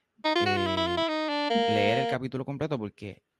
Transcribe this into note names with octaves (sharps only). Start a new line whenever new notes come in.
D#4
F4
F#4
F4
E4
E4
F4
E4
D#4
D4
A#3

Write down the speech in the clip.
eh, leer el capítulo completo porque